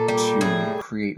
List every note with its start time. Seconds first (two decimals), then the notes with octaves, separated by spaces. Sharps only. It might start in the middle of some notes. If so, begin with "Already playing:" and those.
Already playing: A#2 A4
0.08 G3
0.41 A2 G#4